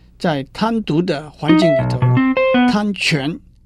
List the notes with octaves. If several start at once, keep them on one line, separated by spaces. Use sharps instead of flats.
D#4
E5
B1
B2
C4
C5
B3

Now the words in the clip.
在贪渎的环境里头，贪泉